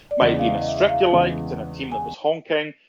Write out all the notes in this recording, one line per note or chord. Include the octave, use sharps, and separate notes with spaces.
D5
E2 C#3 E3 G#3 D#5
F5
E5
D#5
E5
E5
F5
E2 C#3 E3 G#3
G#5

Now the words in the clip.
Might have been a strip you liked and a team that was honking.